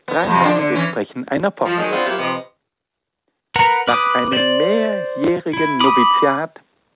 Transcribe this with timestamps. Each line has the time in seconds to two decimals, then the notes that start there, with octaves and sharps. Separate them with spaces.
0.08 B3
0.26 F2 C3
0.41 F3 D4
0.55 D3
0.73 E3 C#4
1.65 F3
1.78 D#3 F#3 G#3
1.92 B3 C4 D4 F4
2.06 F#3 A#3 E4 F4 G4
2.19 C3 F3 B4 D#5
3.56 A#4 B4 F#5 A#5
3.87 B4 D6 D#6
4.32 C5 D5
5.53 E4
5.80 B5 D6 D#6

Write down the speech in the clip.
dreimalige Sprechen einer Formel. Nach einem mehrjährigen Noviziat